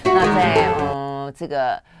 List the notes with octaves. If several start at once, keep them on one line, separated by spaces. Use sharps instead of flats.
E4 F#4
E2 D#3 G#3
A2 C3
F2 A4
F#2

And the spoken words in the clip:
那在嗯，这个